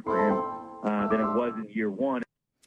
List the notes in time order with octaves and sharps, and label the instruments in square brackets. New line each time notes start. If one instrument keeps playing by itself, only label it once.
[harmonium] C4 E4 A4 [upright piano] C6
[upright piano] A5
G5 C6
[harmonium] A3 D4 G4 [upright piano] E6
[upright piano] D6
C6 E6